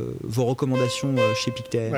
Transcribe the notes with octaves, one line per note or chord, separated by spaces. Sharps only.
C5
C5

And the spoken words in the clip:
vos recommandations chez Pictet?